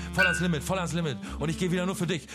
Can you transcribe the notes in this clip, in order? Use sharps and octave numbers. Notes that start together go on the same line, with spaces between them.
F#6 G6 D7 E7 F7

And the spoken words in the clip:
Voll ans Limit, voll ans Limit. Und ich gehe wieder nur für dich.